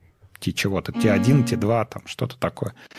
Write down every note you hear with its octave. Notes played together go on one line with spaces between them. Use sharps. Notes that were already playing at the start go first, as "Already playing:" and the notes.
A#3 C#4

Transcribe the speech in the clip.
T чего-то, T1, T2, там что-то такое.